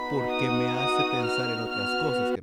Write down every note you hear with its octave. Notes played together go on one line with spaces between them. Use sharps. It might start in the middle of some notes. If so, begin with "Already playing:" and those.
Already playing: B3 D#4 F#4 B5
D#6
D#6
F6
B3 F#4 F6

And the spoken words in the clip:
porque me hace pensar en otras cosas que